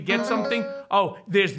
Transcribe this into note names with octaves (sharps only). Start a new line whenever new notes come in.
A#3
G#3
C4
G#2
C#4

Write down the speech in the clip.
get something, oh, there's